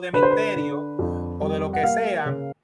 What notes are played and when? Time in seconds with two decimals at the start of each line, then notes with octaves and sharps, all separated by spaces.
0.13 D3 B4
0.23 C5
0.31 B4
0.56 D3
0.99 F2
1.40 G3
1.73 F#5
1.83 A#3 F5
2.26 C#3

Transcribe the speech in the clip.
de misterio o de lo que sea.